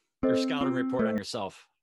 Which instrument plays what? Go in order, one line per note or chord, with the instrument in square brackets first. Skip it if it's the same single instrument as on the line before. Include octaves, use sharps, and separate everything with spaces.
[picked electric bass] C4 [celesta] A4 C5 D#5
[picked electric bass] C4 [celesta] F4
[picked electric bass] A3 [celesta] A4 C5 D#5